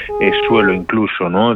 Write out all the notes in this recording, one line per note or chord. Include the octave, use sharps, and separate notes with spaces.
G#4